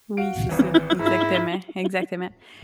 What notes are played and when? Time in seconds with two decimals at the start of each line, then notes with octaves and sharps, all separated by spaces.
0.17 F#4 F5 D7
0.49 G#1 E3
0.99 G#2 E4